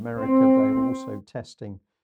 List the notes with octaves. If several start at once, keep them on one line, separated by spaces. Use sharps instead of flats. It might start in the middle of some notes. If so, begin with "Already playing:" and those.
C4